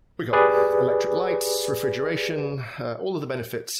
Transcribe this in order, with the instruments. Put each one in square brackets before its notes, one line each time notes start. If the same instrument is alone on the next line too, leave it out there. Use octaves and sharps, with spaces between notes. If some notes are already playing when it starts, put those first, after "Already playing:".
[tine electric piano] G4 G#4 B4 D5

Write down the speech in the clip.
We got electric lights, refrigeration, uh, all of the benefits.